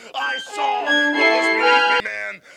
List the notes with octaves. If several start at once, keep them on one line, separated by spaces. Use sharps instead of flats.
G6
G#4
D4 G#6
E4 G4 A4 C#6 G#6 C7
B4 G#5 B5 F6 G6 G#6